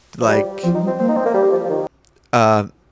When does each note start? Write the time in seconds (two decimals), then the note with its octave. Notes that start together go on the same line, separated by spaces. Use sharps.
0.21 F3
0.28 G3
0.63 F3 C4
0.75 D#4
0.82 G3
0.87 C4
0.99 A#3 C4
1.08 D#4
1.16 C4
1.25 A#3
1.34 G3 G4
1.52 F3
1.65 F3
1.70 D#3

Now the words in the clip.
like uh,